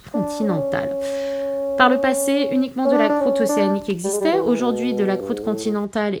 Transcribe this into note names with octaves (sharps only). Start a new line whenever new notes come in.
D4
C#4
D4
C#4
C#4
D4
D4
C#4
D4
G3
G#3
G3
E3
B2
G2
G#2
A2
A2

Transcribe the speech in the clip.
continentale. Par le passé, uniquement de la croûte océanique existait. Aujourd'hui, de la croûte continentale